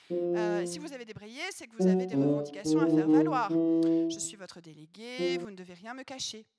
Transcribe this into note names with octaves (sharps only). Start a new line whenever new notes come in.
F3
F#3
C#3
D3
D#3
E3
D#3
D#3
E3
F3